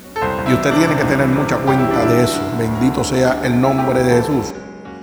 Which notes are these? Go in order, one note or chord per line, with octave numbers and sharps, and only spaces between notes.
A4
C2 C5
C2
E4
E3
C3 D4
C3
C2
E3
C3
C2
C2 G4
E4
E3
D4
C2 E4
D3
D3
D3
D2
D3
D3
D3
D3
D3
D3 E4
D2 G4
D2 G4
E3 A4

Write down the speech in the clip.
Y usted tiene que tener mucha cuenta de eso. Bendito sea el nombre de Jesús.